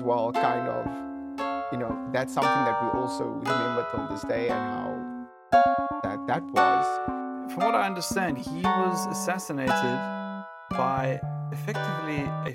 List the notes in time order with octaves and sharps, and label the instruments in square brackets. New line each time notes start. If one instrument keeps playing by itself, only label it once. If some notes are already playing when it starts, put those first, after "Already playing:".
Already playing: [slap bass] C4 [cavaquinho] E5
[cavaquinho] F4 A4 C5 E5
[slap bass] C#4
[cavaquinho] A4 C#5 F5
[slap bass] C4
[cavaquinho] A#4 D5 G5
[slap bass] C#4
[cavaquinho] G#4 B4 E5
[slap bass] C#4
D4
C#4
C4
[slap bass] B3 [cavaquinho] F#4 A4 C5
[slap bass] B3 [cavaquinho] C#5 F5 G#5
[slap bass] C4
C#4
D4
C#4
[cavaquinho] F#4 A4 D5 F#5
[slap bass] C4
[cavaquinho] D5 F5 A#5 D#6
[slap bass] A#3
B3
C4
[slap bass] G3 [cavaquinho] A4 C#5 F#5 A#5
[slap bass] G3 [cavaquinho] B4 E5 G#5
[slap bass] F#3 [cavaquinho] D5 F5 G#5
[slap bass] C#3
D3
[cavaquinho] D#4 G4 B4 D5
[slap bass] D3
D#3